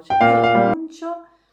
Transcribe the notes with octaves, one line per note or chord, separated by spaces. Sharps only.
G5
A#2 F5
F5
G3